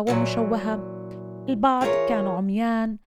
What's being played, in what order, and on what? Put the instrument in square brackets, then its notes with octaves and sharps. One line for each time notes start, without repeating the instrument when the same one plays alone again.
[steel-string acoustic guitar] A#2 E3 F#3
E3 F4 G#4 A#4 C#5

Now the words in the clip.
ومشوهة البعض كانوا عميان